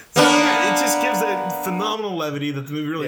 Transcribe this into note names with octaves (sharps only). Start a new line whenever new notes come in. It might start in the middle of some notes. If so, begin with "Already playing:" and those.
A#3 B3 D4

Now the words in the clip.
So again, it just gives that phenomenal levity that the movie really.